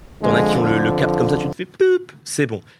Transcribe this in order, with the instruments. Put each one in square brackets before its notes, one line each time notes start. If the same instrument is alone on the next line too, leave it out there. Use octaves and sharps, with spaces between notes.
[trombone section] F2 D3 F3 G#3